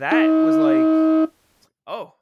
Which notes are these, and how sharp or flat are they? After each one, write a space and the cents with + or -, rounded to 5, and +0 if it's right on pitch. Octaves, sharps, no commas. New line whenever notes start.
D#4 +35